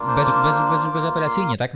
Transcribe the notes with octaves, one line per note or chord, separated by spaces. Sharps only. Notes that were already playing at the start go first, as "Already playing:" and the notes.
Already playing: A#3 D4 F4
C5
A#3 F4 D6
C6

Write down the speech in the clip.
Bez, bez, bez, bezapelacyjnie, tak?